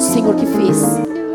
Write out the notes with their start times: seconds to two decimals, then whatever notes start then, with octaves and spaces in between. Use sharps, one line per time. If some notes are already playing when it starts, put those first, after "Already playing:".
Already playing: C4
0.09 F3
0.24 D#4
0.38 C#4
0.54 G#3
0.68 D#3
0.83 A#3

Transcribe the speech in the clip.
Senhor que fez.